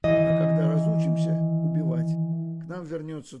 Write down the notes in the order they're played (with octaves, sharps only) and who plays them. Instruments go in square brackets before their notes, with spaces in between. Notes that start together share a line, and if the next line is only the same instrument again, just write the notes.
[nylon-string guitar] D#3 E3 D#5